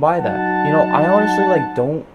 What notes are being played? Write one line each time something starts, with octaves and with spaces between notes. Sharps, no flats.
F#3 D#4 F#5 A5